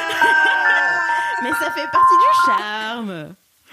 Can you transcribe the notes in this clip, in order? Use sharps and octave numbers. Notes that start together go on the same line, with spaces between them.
A#5 G6
F6 A6
A#5
F6
C6
F6